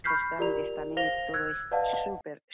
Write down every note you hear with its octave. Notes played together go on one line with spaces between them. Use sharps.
B5 C#6 F6 G6 B6 C7
F4 G4 A#4 D5 A#5 F7
C5 F5 A#6 F7 G7
E6 F#6 G#6
B4 D5 D#5 F5 F#5 A5